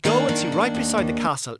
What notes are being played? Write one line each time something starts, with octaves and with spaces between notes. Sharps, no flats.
D#3 A#3 D4
D#3
D#3
D#2
D#2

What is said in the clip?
go and see right beside the castle